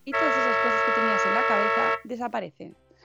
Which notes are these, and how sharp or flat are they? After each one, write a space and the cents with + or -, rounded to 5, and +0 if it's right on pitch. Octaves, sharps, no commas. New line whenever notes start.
A#4 -45 C#5 +0 E5 +0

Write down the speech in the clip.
y todas esas cosas que tenías en la cabeza desaparecen.